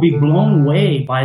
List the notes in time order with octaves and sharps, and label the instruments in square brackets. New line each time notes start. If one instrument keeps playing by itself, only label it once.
[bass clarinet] D3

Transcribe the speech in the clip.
be blown away by